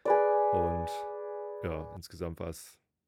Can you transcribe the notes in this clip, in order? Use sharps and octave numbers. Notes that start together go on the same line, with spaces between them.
G#4 B4 D5